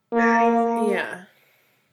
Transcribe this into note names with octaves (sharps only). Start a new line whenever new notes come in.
A#3
A#3